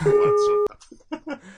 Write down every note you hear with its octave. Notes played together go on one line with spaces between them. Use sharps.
G#4